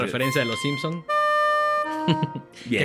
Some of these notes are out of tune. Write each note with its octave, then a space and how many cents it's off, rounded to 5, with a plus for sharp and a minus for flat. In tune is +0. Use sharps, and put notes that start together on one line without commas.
C6 +10
D5 +35
D#4 +5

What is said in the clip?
sí. referencia de los Simpson. Bien.